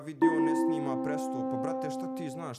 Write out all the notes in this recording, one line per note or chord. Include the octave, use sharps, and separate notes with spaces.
C4 E4